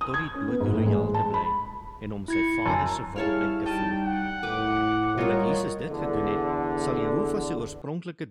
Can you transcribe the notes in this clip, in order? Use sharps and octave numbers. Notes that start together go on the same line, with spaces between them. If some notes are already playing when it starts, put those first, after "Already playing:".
D#6
G#6
C#4
B3
G#2
A2
G#3
G#3
A5
B5
E4 G#6 C#7
F#2 G#5 A5
G3 E4 G#4 C#5 F5 A5 F6
G3 D#4 D#5 G5 A5
F#5
A2 B4 D6
G3 F4 A#4 C#5 D#5
E2 D3